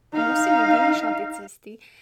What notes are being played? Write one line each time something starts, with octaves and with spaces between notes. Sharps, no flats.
D#4 F5